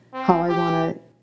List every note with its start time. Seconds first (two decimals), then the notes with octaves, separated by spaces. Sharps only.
0.14 C4
0.49 G4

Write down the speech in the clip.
how I want to